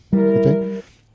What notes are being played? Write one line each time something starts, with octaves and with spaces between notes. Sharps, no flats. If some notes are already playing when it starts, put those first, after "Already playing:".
G3 E4 A#4